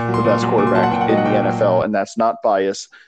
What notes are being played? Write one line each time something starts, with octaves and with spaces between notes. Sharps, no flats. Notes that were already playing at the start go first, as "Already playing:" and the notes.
Already playing: A#2
F#3
C6
A#2
F#3
A#2 D6
C6
F#3 A5
F#5
A#2 G5
F#5
F#3 D#5
F#5
A#2 G5
F#3
A#2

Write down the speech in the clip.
the best quarterback in the NFL, and that's not bias.